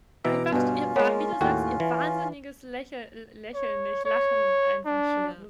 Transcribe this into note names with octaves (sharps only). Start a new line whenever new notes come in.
B2 E3 E5 A#5 D6
G2 B2 B3 C#4 F4
G#3 A#3 C#5
D#2 A2 F#4 G5
E3
C#5
C#5
D4